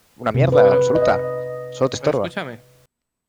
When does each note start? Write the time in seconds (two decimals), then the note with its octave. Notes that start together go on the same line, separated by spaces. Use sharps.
0.34 C3
0.52 B4
0.95 D#5